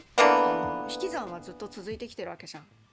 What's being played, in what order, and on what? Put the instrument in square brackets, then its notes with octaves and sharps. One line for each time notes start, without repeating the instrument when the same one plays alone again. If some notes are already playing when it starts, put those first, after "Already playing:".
[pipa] D3 E3 A#3 B3